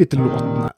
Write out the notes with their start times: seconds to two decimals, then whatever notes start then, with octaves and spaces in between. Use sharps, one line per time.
0.16 C3 D#3
0.30 A#2
0.46 C3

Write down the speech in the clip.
vi til låtene,